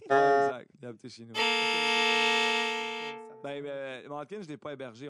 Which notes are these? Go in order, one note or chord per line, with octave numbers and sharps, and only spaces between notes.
C#3
A#3 A4